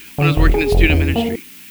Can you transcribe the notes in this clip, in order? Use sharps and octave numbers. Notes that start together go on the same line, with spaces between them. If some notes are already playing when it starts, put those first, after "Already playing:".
D3
E1
G#4
F1
E2
A#3